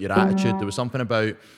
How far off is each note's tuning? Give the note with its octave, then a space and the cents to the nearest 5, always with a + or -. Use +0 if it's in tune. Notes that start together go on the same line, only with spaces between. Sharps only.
G3 -35